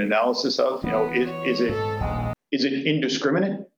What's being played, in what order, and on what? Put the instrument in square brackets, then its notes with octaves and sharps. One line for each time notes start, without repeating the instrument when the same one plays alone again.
[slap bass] E3 [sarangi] B3
[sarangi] C#5
[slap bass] G#2 [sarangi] A4
[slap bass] D#1 A#1 D#2 [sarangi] G#3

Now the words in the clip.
analysis of. You know, is, is it is it indiscriminate